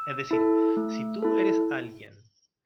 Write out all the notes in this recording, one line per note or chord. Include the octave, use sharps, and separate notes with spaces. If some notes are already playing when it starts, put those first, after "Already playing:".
Already playing: E6
E4 A4
A3
E4 A4